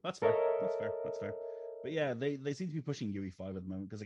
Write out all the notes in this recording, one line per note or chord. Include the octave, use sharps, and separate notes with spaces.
A4 A#4 C#5 D#5 E5